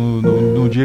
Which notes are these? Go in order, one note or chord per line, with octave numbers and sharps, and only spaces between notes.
F2 A#4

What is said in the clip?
no, no, no dia